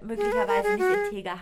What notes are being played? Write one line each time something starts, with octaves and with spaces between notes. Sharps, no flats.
G#4
B4
A#4
G#4
F#4
G#4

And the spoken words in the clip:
möglicherweise nicht integer